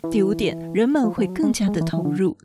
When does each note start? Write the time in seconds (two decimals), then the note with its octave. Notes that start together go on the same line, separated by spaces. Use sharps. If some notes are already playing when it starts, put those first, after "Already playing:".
0.04 E3
1.04 F3
1.18 F3
1.29 F#3
1.43 G#3
1.68 G#3
1.81 E3
1.93 E3
2.05 D3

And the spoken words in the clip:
第五点，人们会更加的投入。